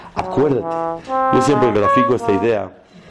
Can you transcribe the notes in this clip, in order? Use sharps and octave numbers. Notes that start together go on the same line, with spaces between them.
F#3
E3
C4
G#3
C#5
A#3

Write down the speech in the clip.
acuérdate. Yo siempre grafico esta idea,